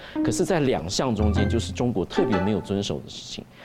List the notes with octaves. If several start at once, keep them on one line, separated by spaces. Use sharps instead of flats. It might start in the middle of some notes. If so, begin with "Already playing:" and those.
D#4
E2 D6
F2 C3 C4 G6 C7
C#4 G4 A5
D5 G#5 A5 E6 F#6 B6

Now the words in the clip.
可是，在两项中间，就是中国特别没有遵守的事情。